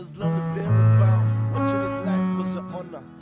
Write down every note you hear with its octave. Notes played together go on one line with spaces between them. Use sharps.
E3
A2
C#4
F#3